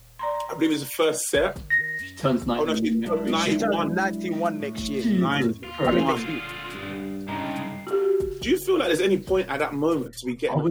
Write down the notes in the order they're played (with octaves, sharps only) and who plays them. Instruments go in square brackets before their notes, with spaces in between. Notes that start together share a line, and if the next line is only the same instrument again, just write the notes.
[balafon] D5 A#5 C6
[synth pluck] A#6
[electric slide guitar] F#3 G#3 D4 E4
A2
[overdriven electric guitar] F4
[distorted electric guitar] D3 G#4
[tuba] G2
[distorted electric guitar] C2 G#3 [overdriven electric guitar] G2 [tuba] C#3 [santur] D#4
[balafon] F#4 G4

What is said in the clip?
I believe it's the first set. She turns Oh no, she's 91. She turns 91. 91 next year. 91. I mean, next week. Do you feel like there's any point at that moment to be getting I would-